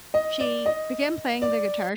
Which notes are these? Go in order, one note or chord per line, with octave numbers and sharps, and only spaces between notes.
D#5
D5
D#5
D5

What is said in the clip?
She began playing the guitar.